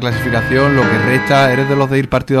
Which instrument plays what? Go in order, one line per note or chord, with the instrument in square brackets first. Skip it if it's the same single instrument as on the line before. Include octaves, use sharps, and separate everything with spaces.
[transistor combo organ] D#2 C3 [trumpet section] E4
[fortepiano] G2 D#3 F6 [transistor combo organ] G#3 B5